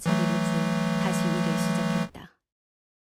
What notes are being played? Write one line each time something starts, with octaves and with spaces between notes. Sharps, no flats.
E3 F#3 A3